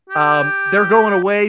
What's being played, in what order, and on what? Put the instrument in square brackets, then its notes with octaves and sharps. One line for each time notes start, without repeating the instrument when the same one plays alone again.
[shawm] G4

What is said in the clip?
Um, they're going away.